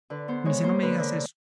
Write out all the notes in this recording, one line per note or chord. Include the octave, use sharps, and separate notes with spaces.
D3 B4
B3 C5
G#3 C#5
A#3 C5
D3 B4
D3 A#4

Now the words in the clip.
Me dice, no me digas eso.